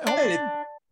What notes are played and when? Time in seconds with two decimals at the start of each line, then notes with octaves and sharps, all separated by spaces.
0.07 D4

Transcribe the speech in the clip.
É uma... É, ele,